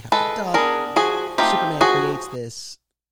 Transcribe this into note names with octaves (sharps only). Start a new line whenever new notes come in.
G#3 A4 B4
B3 D4 G#4 A#4
F3 F#4 G#4
A3 C4 D#4 F4 G4
F3 F#4 G#4